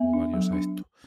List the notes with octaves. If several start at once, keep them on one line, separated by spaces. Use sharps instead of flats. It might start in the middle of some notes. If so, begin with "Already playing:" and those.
Already playing: B3 E5
D4
F#3
D4